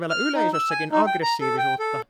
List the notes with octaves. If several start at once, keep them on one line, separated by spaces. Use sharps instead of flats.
F6
D#4
E6
G#5
D#4
G5
A#5
A4
G5
A4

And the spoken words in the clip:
vielä yleisössäkin aggressiivisuutta,